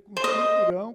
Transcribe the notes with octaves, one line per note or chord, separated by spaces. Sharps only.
C5
D#5